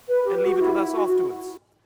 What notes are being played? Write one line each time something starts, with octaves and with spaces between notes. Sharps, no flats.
B4
G4
F#4
E4
E4
F#4